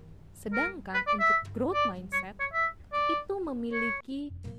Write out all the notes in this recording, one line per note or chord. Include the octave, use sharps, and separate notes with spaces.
A#4
B4
D5
E5
D5
C#5
C#5
E5
D5
C#5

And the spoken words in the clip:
Sedangkan untuk growth mindset itu memiliki